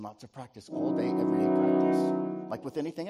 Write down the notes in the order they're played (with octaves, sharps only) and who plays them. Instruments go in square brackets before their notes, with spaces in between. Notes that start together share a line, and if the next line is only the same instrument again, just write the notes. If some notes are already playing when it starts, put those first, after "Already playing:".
[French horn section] D#3 F#3 B3 C#4 D#4 E4